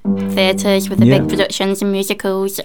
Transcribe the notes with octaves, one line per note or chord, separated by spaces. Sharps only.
G2 G3
D#2 D#3